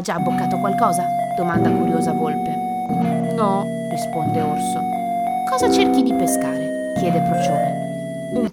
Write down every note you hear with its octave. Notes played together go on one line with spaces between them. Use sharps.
C#3 F#3 B3 F#5
F5
E5
F5
F#5
A#2 F#3 B3 E4 G4 F#5
C#3 F3 A#3 F#5
F5
E5
E5
F5
E5
F#5
A#2 F#3 A#3 C#4 F4
F5
F#5
G3 C4 E4 G4 B4
F5
D#5
C#3 F3 A#3 C#4 F5
C5
C#5
D5
D#5
E5
A3 D4 F#4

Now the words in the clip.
già abboccato qualcosa? domanda curiosa Volpe. No, risponde Orso. Cosa cerchi di pescare? chiede Procione. Un